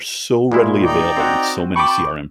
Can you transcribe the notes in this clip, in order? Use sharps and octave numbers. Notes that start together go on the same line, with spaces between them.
A#2 G#3 E4
D#4 D5 G5
C4 F#4
G5 A5 B5 C#6 D6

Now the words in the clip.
so readily available in so many CRM